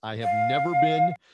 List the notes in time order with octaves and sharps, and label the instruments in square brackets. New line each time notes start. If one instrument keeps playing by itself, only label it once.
[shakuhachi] F5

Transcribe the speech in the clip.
I have never been